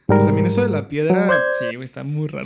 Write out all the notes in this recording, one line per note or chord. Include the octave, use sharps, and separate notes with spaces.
G#2 G3 A#4
F#3
C5 D5 G6 G#6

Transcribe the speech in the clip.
Que también eso de la piedra, Sí, güey, está muy raro.